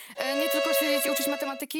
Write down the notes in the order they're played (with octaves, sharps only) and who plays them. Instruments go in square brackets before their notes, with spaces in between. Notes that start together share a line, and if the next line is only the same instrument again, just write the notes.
[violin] C#5 E5